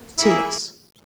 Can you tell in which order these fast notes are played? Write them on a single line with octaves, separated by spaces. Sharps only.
E4 A#3 G#4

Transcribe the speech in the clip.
til os